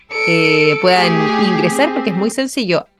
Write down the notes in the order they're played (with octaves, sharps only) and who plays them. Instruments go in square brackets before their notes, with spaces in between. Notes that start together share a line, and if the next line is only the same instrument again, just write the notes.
[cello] A4 [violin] C#7 D7
[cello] A3 G4 [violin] G#4
[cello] C4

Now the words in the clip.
eh, puedan ingresar porque es muy sencillo.